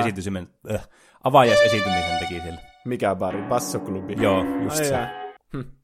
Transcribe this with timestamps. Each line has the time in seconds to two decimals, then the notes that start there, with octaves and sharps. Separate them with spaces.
1.48 D5
1.86 F#5
3.31 F#2 D3
4.18 C#4 D4 F4 F#4 B4
4.94 G#4 F#5